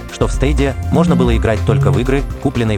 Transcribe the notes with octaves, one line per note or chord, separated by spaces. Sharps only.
F1
A#1
F2
F3
B1
F2
C#3
E1